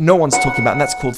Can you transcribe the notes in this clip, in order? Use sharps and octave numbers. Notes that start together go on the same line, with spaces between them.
F#5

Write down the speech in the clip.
no one's talking about, and that's called